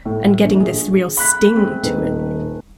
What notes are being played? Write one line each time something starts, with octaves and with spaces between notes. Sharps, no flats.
A2
A#1
G#4
B5 F#6 B6
A3 C4 G#4
D#1 D#3 B4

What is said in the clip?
and getting this real sting to it.